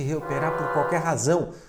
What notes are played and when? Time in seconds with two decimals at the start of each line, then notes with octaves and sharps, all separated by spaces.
0.20 E2 E3 F#3 F4 G4 B4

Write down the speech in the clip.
reoperar por qualquer razão,